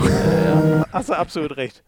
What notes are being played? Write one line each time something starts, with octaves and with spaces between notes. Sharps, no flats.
G3 A#4
E3
D#3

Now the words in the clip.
Genau. Ja, hast du absolut recht.